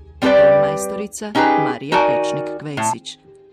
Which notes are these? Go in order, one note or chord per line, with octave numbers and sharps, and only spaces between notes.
G3 C4 G4 A4 B4 D5
C#4 D#4 G4 G#4 B4
D#4 F#4 A#4 D5 G#5
A2